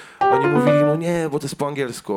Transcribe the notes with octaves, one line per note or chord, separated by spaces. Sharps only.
G4
A#4
F4
B3
D4